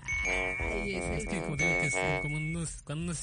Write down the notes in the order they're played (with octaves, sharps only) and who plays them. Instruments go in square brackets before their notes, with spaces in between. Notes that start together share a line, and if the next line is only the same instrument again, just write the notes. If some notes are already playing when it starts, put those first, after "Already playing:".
[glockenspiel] C#7
[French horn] F#2 [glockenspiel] D7
[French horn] E2
F2
E2
[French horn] F2 [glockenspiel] C#7
[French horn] F#2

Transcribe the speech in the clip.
Ay, es, el que como punto digo de que es como uno, cuando uno se